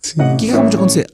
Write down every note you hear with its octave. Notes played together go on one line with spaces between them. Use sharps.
A1 D#5 F#5
A1 C#5 E5
C#5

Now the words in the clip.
O que, que acabou de acontecer?